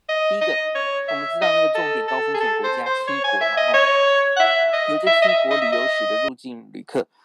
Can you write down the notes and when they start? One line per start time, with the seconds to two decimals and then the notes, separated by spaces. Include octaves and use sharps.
0.09 D#5
0.42 D#5
0.75 C#5
1.08 E5
1.42 D#5
1.75 A4
2.08 A4
2.34 G#4
2.41 A4
2.64 C5
2.86 C5
3.08 C#5
3.24 G#5
3.41 E5
3.57 D#5
3.74 C#5
4.36 F#5
4.40 E5
4.73 D#5
5.07 E5
5.22 D#5
5.29 E5
5.51 D#5
5.62 E5
5.73 D#5